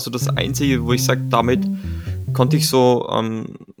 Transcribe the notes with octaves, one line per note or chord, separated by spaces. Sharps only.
C#3
B1
D#2
C3
F1
G3
E2
F#2
C3
D#3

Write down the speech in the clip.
so das Einzige, wo ich sage, damit konnte ich so, ähm,